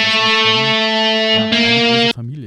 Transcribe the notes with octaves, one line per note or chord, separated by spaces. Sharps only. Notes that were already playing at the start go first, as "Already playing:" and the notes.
Already playing: A3
A#3